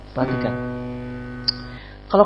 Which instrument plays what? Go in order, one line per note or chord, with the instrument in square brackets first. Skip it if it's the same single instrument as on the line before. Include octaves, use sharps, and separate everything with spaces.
[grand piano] C3
B2